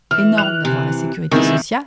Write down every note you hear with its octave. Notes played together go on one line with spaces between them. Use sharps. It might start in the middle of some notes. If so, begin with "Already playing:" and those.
E3 F6
F#6 F7
C3 E3
C3 D#3 G#3 B3 E4